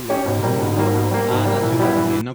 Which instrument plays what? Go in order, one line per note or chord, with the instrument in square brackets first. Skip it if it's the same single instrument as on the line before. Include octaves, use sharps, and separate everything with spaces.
[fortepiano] C#4 G4 C#5
[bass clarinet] G#2 [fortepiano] B2
[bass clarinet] A#2 [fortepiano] G3 A#3
[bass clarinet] G#2 [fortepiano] B2
[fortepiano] G3 A#3
B2
G3 A#3
[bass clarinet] G#2 [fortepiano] B2
[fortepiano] G3 A#3
[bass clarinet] A#2 [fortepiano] E3
[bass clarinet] B2
[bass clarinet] A#2 [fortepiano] G3 B3 E4
[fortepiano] E3